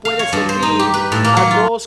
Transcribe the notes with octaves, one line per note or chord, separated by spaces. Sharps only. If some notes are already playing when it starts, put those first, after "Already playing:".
F5
C#5
G2
C5
D#4
G4
B4
A2
A#3
F#3
F4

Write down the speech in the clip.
puede servir a dos